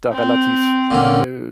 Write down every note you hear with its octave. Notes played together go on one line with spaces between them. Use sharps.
C4
A#2 D3 C#4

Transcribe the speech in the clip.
da relativ äh,